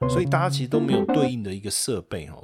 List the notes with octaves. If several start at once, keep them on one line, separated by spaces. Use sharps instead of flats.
D2 C3 B3 B4 C#5 C6
C#3
A#3 E4 F4
G3 G#3 C4 F#4 G4 A4
A#3 C4 D4 C5 F#5